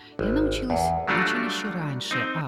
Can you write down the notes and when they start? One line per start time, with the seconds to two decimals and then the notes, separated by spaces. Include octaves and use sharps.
0.19 G#1
0.70 E2
1.08 F#3 G3 A3 D4 F4 F#4
2.11 C4 D#4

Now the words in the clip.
и она училась в училище раньше, а